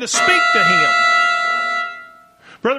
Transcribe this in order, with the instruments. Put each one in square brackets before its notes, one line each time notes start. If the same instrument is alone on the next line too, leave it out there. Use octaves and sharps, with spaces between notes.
[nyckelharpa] E5 F5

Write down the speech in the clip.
to speak to him. Brother